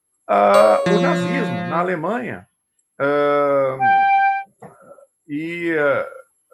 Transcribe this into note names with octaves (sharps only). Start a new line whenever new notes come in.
C#5
F3
G5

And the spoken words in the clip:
uh, o nazismo na Alemanha. Uh, e